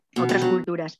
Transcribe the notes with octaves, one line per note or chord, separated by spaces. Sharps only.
B2
G3
F#3